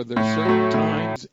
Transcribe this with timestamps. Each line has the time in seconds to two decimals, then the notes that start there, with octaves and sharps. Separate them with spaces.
0.16 A2
0.45 F#3 A3
0.74 A2